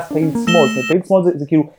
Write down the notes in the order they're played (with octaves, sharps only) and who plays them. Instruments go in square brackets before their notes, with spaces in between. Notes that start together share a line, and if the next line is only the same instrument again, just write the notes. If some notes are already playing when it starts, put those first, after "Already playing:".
[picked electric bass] D4
C#4
A#3
[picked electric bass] A3 [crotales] E6 A#6 E7 G7